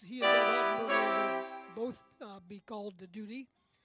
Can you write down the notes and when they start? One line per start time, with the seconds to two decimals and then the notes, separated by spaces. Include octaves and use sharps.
0.21 B3 E4 G4 D5
0.88 C4 E4 G4 C#5